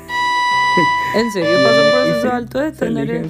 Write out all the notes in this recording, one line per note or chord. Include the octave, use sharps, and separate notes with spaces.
B5
D5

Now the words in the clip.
En serio, pasa un proceso se- alto de se elige, En estándares.